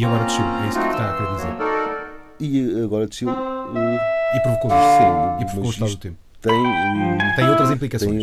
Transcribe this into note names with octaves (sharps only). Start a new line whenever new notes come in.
A#3 C4 C#4 F4 A#5
F#3 A3 C4 D#4 F4 F#4
E3 C6 E6
F#2 F3 A#3 F#4 C#5
D#4 F#4 A4 A#4 D5
C4
E5
D3 F5
B5
G5
F3
G#5
E4
C4